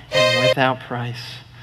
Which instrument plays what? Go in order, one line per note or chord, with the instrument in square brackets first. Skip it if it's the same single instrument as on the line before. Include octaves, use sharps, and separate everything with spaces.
[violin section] C5 D#5